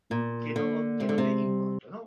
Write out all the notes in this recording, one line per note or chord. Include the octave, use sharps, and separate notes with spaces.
A#2 A#3
D3 A#3
C3 G#3
D3
C3
G3